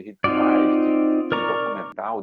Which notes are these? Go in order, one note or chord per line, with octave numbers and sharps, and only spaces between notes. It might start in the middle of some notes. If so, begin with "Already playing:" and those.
C4 D#4 F4 F#4 D5
A#4 D5 A#5 C#6